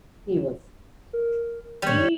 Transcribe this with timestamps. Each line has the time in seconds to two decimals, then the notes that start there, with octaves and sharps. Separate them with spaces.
1.13 A#4
1.82 D#3 G3 C#5